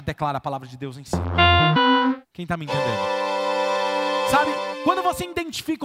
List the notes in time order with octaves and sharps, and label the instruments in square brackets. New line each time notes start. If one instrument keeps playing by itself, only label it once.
[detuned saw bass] F2
[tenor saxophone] F4
[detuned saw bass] D#3
[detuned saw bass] C4 [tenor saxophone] B4
[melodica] G3 B4 [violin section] D4 C5 A5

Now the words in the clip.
declara a palavra de Deus em cima. Quem está me entendendo? Sabe, quando você identifica